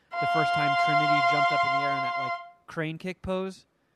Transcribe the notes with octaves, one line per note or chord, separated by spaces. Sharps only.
F5 C6